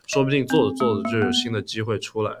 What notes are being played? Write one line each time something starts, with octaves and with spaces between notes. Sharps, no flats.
D#5
C4
A3
A#3
B3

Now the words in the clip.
说不定做着做着就有新的机会出来。